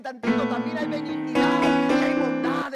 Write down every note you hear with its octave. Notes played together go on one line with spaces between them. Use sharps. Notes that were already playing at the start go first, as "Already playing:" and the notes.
A#3
A#2 A3 B3
A#2
D#3
D#3
E3 B3 C#4
E3 B3 C#4
E3 C4 D4
E3
E3